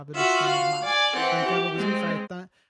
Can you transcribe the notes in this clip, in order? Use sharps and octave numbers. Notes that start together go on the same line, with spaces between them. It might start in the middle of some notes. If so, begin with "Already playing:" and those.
F4 F#4 E5
F5
D5 G#5
E3 C4 F#5
G4
G#3 C4